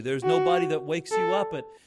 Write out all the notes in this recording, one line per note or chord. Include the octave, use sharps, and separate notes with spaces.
F#4
A4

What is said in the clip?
There's nobody that wakes you up at,